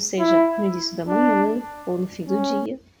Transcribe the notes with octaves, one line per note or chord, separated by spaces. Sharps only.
E4
D4
C#4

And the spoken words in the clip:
seja, no início da manhã ou no fim do dia,